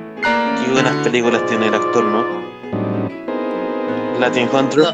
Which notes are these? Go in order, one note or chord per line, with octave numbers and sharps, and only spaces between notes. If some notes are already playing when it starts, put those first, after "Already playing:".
A#3 D5 A#5 F#6 C7
D3
G#2 F4 D5
A2 F#3 G3 C4 D4 D#4
B3 C4 D#4 G#4 A#4 C5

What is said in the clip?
Qué buenas películas tiene el actor, ¿no? Latin Hunter.